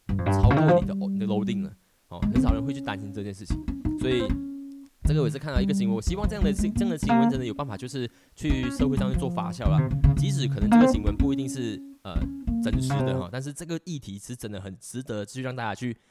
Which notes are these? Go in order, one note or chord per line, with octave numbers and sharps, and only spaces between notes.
G2
F2
G2
G#2
C#3
D#3
F3
G3
G#3
C4
C#4
D#4
C#4
D#4
D#4
C#4
C4
C#4
D#3
G3
F3
F3
G3
G#3
A#3
G#3
A#3
C#4
D#4
C#4
C4
G3
F3
D#3
C3
C#3
C#3
C#3
G#3
A#3
C4
D#4
D#4
C#4
D#4
C#4
A#3
C3
C#3
C3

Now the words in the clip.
超过你的你的 loading 了 哦，很少人会去担心这件事情。所以这个我是看到一个新闻，我希望这样的新这样的新闻真的有办法，就是去社会上去做发酵啦。即使可能这个新闻不一定是呃真实的哈，但是这个议题是真的很值得去让大家去